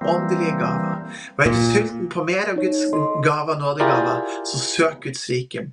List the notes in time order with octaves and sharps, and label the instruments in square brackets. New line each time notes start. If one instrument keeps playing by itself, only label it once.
[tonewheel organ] E3 G3 A#3 C4
[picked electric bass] A#2
[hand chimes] D#4 C#5
A4 D#5 C6
[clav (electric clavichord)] E4 F4 G4 G#4 A#4 D5